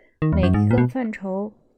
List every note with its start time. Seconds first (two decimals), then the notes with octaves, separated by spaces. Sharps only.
0.22 D#3
0.33 E2
0.43 F#2
0.54 G#2
0.71 A#2
0.78 B2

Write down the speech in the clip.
每一个范畴。